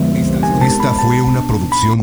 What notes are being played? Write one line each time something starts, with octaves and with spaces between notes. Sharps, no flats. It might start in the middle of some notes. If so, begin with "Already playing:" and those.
Already playing: F2 D3 F3 G#3 B3 E5
G#5
G#2 G#3 B3 A5
B5
A5
B2 B3 D4
B5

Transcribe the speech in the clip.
Esta fue una producción